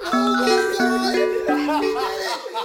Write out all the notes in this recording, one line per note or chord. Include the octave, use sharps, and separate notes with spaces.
B3 E6
E6
F#6
F#4 A4
G6
B3 F#6
F#4 A4
D4
A4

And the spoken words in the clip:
Oh my God! He did it!